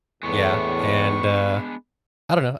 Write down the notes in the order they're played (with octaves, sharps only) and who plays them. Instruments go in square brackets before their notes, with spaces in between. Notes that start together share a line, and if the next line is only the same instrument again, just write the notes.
[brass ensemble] E2 A2 [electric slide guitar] G#3 B3 D4 [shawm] C#6